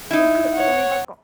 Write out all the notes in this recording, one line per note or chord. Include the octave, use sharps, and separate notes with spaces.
D#4 E4
C#5 F#5